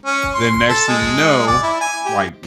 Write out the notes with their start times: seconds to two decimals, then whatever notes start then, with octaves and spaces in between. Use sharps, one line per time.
0.06 C#4
0.34 C6
0.69 A4
0.88 G#3
1.48 D5
1.63 E4
1.81 G#5
2.06 G4